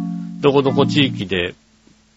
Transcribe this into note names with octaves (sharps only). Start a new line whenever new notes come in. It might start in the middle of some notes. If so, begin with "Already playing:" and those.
Already playing: F3 A3 C#4
A#2 F3 G#3 B3 D4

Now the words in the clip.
どこどこ地域で